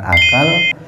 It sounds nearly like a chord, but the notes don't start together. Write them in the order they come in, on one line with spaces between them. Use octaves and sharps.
C7 G7 D#7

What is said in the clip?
akal,